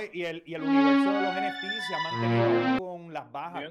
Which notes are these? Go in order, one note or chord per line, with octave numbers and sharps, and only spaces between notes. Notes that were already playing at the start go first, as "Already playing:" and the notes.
C#4
F#5
A6
B5
A#2
C4